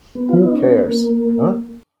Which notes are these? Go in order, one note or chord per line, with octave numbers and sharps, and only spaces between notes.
B3
F4
D#4
C#4
B3
A#3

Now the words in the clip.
Who cares? Mhm. Ja?